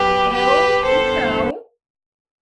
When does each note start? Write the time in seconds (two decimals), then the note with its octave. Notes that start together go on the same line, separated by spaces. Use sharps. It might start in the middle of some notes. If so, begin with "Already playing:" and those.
Already playing: F#2 F#3 B3 G4 B4
0.32 G4 B4
0.85 E2 D3 G3 B3 A4 C5